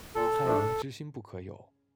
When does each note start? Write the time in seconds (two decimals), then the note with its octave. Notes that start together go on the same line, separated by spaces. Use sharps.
0.15 A#2 A4
0.44 F3 A3 D4